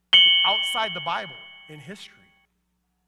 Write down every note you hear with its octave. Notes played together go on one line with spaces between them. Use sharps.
C#7 F#7 G7